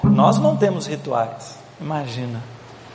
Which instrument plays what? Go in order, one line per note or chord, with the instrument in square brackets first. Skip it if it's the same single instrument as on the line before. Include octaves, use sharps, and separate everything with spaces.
[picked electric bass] C#3 G3 G#3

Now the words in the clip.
Nós não temos rituais, imagina.